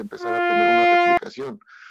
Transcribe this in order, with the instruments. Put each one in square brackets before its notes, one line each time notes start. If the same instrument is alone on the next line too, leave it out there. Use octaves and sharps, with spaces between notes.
[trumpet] F4